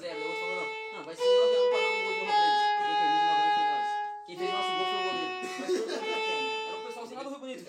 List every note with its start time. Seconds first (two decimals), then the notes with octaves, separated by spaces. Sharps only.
0.12 A4
1.19 B4
1.72 A4
2.26 G#4
2.79 G#4
4.40 F#4
6.00 A4